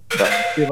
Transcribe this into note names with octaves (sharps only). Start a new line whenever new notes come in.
A#4
B4
C5
F5